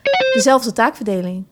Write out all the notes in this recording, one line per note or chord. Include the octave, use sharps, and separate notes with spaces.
C#5
F#5
C5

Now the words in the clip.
dezelfde taakverdeling.